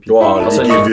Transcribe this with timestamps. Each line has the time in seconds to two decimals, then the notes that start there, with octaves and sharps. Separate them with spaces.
0.20 D#4 E4
0.40 A#4 D5 A5
0.70 A#1 G#2 D#5 C#6